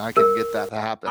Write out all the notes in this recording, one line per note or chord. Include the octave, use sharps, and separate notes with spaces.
A#4